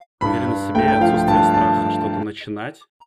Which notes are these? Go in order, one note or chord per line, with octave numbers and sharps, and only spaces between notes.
G2 B5
G2
A3 G5
G5
F3 F5
G5
G2 A5
A5